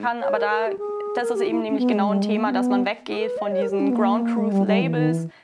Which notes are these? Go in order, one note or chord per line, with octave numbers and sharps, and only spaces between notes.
C#5
A#4
A#4
G4
G#4
A#4
G4
E4
C#4
B3
G#3
G3
G#3
A#3
C#4
B3
G#4
A#4
B4
D#5
C#5
A#4
G4
C#4
B3
A#3
G#3
G3
G3
E3
D#3
E3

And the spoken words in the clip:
kann. Aber da das ist eben nämlich genau ein Thema, dass man weggeht von diesen Ground Truth Labels.